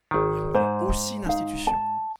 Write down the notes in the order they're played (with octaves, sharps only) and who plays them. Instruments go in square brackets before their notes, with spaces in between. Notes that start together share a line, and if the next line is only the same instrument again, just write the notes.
[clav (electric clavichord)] G#1 D#3
[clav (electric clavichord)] G#2 [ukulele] C5
[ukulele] D#4 F5
A5